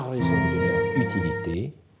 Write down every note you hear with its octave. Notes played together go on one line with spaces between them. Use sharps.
F2 C3 E3 A#4
G#2 F3
G#2 F3 A#4